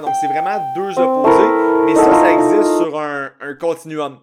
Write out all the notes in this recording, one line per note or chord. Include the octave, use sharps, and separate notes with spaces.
G5
C4
A3 E4 A#4 B4
D#4 A4 F#5
A3 F4 A#5
D#4